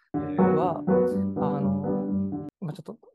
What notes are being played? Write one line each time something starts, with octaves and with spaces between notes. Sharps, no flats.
D3
F#3 B3 F#4 B4
D3
F#3 B3 F#4 B4
G2
D3 G3 B3
G2
D3 G3 B3
G2
D3